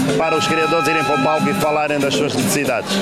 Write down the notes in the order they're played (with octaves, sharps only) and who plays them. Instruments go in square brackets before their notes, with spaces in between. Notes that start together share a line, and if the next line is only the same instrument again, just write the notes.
[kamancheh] G#5 E6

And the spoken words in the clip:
para os criadores irem para o palco e falarem das suas necessidades.